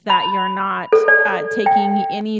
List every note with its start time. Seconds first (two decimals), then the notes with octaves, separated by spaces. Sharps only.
0.10 B5
0.92 A4
1.08 D5
1.66 G5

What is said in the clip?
that you're not uh, taking any